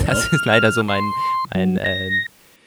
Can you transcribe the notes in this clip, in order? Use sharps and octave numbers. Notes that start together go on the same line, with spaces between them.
F6
C6
F#3
A#6